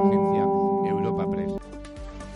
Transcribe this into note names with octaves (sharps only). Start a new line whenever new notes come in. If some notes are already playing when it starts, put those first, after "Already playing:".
Already playing: G3 G#3
F3
C4
G#3
F3
F3
G#3